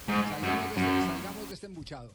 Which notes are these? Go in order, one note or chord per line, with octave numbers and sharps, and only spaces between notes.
G#2
F#2
F#2